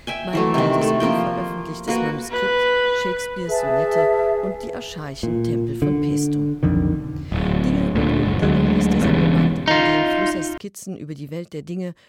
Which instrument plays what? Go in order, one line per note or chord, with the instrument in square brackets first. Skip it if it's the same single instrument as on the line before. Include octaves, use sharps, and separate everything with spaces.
[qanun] E5 G5 G#5
E3 F#3 A3
C3 D#3
A3
F3 A#3 F4 G5
A#3 F#4 B4
[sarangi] B4
[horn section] G#4 [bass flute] B4 [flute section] E5 A5
[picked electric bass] A#2
D3
B1 F2 D3 D#3
D1
D2 A#2 D3
F#1
D2 D3 F#3 G#3
E1 E2 G2 C#3
[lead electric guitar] D#4 F4